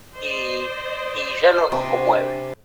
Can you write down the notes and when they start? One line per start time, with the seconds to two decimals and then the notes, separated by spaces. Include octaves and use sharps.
0.15 C5 D5 D#5
1.72 C3 C#4 D4 B4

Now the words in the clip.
y, ya no nos conmueven.